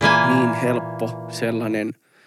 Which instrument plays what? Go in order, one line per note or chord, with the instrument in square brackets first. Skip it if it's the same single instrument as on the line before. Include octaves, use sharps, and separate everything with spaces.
[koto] A#2 E3 A#3 G#5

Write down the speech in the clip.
niin helppo sellainen,